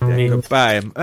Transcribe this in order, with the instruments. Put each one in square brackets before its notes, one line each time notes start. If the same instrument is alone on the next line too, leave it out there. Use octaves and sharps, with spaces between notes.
[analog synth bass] B2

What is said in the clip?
tiedätkö, Niin. Ja